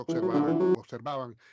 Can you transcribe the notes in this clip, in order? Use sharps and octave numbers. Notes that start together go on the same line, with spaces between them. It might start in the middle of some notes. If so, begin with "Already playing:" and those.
E3
F#3
D3
E3
F#3